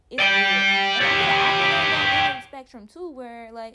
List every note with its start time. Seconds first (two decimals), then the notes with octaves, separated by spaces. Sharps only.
0.19 D5 G5
1.01 G4 C#5